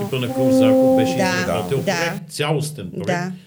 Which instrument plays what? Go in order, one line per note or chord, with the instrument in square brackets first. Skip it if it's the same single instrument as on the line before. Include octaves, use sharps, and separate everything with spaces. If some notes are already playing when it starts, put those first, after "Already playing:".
[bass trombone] C4